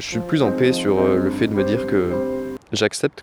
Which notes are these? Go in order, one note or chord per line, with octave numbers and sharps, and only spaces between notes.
F3
G#3 C4 D#4
F3
G#3 C4 D#4
G2
G3 C4 G4 C5
G2
G3 C4 G4 C5